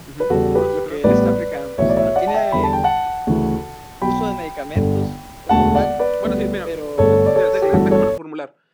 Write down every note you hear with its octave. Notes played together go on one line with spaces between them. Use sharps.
B4
E2 C#3 G3 F#4 A4
G4 B4
A1 A2 G3 B3 B4 D5
B1 A2 E3 C#5 E5
D5
C#5 E5
D5 F#5
A5
E5 G5
E2 D3 G3 B5
A5
G5
F#5 A5
D2 C#3 E3
B1 B2 F#3 G5 B5
G1 G2 D3
E1 D2 D3 A3 F#5 A5
D5 F#5
B4 D5
D2 D3 G3 B3
G1 G2 D3 A3 A4 C#5
D5
A4 C#5
G4
G1 G2 E3 A3 F#4 A4
A4 C#5